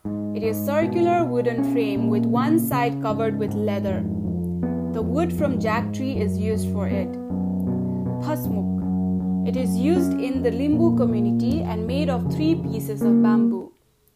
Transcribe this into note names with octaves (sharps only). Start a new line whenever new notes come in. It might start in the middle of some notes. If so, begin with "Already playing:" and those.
G#2
G#2
B2
B2
C#4
A#2
C#3
C#3
G#2
G#2
F2
F2
B3
F2
G#2
G#2
F#2
F#2
B3
F#2
B2
B2
F#2
F#2
F#2
F#2
C#4
F2
A#2
A#2
F2
F2
C#3
C#3
A#3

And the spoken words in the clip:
It is circular wooden frame with one side covered with leather. The wood from jack tree is used for it. Phasmuk. It is used in the Limbu community and made of three pieces of bamboo.